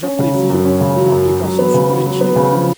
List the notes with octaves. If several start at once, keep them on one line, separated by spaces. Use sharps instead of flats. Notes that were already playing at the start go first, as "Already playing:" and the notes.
C#4
C#3
F#3
F#2
C#4
C#3
F#3
F#2
F#4
F#3
B3
C#3
F#4
F#3
B3
C#3
F3